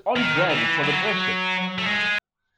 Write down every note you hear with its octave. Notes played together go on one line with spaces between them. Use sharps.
D#3
E3
F#3
A3
G#3